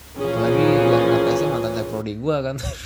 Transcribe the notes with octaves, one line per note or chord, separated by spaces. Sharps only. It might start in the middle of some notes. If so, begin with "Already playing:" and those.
A#2 E3 F3 C#4 G#4